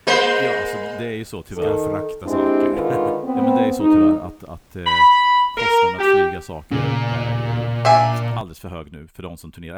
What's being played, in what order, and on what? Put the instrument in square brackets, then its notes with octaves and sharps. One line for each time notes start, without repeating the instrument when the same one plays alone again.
[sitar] G#3 A#3 C5
[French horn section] D#3 A4
G#3 C4 D4 E4 G4
D3 D#3 G#3 F4 B4
B3 C4
G#2 D#4
[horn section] B5
A#4
G4
[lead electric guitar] A#2 [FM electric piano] C#3
[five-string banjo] D4 E5 G#5